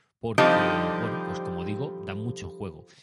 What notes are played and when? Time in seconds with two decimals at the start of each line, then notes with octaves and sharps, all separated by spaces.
0.38 D3 F3 G3 C4 D#4 G4